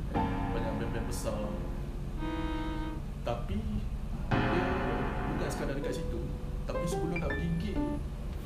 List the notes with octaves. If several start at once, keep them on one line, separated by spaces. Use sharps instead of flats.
G#1 F#2 A#3 G5 A5
E3 D#4
F1 B1 G#2
C5
G4
D7
A6
D4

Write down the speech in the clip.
kan? Banyak band-band besar. Tapi dia bukan sekadar dekat situ. Tapi sebelum nak pergi gig tu